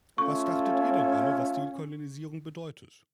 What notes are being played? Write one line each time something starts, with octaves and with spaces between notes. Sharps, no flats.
A3 C#4 F4 C#6